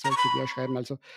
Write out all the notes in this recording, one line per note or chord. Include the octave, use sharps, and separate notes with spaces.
A#5
C#6
B5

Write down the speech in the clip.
sollte wer schreiben? Also